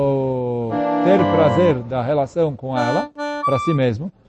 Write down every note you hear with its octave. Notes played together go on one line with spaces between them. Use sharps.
E3 A#3 D4
G2 C5 B5
D4
D4
D6